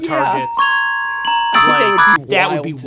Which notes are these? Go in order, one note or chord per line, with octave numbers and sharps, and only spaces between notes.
A#5
C6 C#6 G#6 F7
A#5 F#7
C#6 D#6 E6 A6 D7 F#7
B5 D6 F#6 G#6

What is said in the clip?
Yeah. targets. I think Like that would be wild that would be to see.